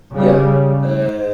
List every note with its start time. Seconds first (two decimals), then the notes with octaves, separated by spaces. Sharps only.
0.11 C#3 G3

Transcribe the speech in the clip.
Yeah.